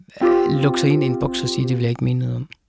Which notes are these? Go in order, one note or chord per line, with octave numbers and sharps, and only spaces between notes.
C4 F4 G4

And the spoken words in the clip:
Øh, lukke sig ind i en boks og sige, det vil jeg ikke mene noget om.